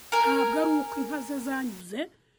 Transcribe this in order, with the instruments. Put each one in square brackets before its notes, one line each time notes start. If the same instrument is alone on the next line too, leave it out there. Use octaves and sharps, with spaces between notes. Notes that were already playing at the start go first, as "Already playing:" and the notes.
[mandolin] A#4 G#5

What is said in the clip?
ntabwo ari uko inka ze zanyuze